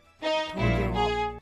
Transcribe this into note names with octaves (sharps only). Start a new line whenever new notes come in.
D#4
A#1 A#2 E4
G#4